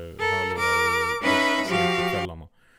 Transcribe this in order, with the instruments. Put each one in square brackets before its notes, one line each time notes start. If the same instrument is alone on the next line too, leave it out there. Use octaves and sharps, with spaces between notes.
[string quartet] A4 A#4
A#4 D6
C#4 D#4 B4 E5 B5
F3 F#4 G4 F5